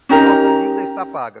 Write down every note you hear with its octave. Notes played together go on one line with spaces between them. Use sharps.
C#4 D#4 G4 A#4